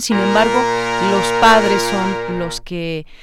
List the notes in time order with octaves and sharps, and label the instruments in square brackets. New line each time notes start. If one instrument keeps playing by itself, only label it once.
[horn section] A#2 A#4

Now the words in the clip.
Sin embargo, los padres son los que,